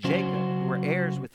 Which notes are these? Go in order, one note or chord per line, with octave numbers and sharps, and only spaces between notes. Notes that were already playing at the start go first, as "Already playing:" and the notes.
C#3 F#3 C#4 F#4 C5